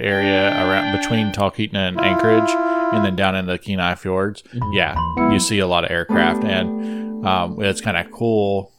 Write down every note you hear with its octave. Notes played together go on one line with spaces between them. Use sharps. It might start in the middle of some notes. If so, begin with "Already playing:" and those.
D4 G5
E4 F4
F2 B5
D#2 E3 C#5 B5 C6
F3 G#3 B3 E4 C#7
F#3
A3 B3 D4 G4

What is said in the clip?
area around between Talkeetna and Anchorage, and then down in the Kenai fjords, yeah, you see a lot of aircraft, and um, it's kind of cool.